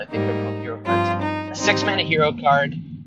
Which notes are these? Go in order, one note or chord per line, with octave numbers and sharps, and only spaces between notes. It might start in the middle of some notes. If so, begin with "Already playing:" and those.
G#2 G3 A#3 D#4
G2 F3 C4 F4
D#4
G#2 G3 C4 D#4